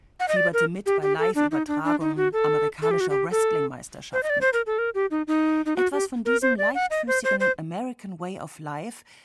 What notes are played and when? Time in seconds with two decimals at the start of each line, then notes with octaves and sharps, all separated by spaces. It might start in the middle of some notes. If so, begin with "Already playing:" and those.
0.20 F#5
0.28 D#5
0.36 D5
0.53 A#4
0.86 G4
1.02 G4
1.19 A4
1.35 D4
1.51 D#4
1.68 D4
1.84 D4
2.01 D#4
2.17 F#4
2.33 A4
2.82 A4
2.91 G4
3.00 F#4
3.09 G4
3.31 A4
4.13 C5
4.23 D#5
4.30 D5
4.41 C5
4.53 A#4
4.66 A4
4.78 A#4
4.95 G4
5.11 D#4
5.28 D#4
5.66 D#4
5.76 F#4
5.93 G4
6.26 A#4
6.42 C5
6.58 D5
6.75 F#5
6.91 D#5
7.08 C5
7.24 C5
7.40 C5